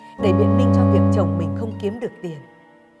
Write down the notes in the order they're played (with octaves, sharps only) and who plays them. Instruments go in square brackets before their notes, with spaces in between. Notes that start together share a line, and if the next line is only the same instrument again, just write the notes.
[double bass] G2 C#4